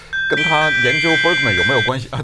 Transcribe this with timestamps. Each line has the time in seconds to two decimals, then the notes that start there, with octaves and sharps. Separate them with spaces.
0.13 G6
0.37 B6 D7 G7
0.62 G6
0.85 C7 F#7
1.09 G6
1.32 C7 F#7
1.58 G6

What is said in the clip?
跟他研究 Bergman 有没有关系啊？